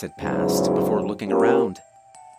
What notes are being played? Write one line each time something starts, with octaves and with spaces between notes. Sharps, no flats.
E2 G#2 C#3 E3 F#3
A#3 B3 C#4 F4 G4 A#4